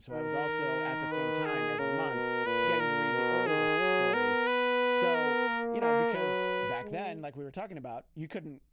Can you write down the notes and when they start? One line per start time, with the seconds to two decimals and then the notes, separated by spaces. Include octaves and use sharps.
0.11 D#3 A#4
0.45 D#3
1.12 B4
1.46 G#4
1.79 C#3 A#4
2.12 B2
2.46 A#2 B4
2.80 A#4
3.13 B2
3.47 D#3 G#4
3.81 F#3
4.14 B3 A#4
4.47 B4
5.14 A#4
5.48 A#3
5.81 A#3 A#4
6.15 F#3 B4
6.82 G#3